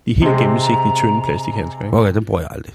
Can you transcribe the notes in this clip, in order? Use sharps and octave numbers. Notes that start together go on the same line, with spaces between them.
C3 G#3
A#5